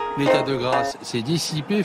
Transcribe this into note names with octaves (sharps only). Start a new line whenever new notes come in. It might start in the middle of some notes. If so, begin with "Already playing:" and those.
Already playing: G#4 A#4
A3 C4 D#4
C#3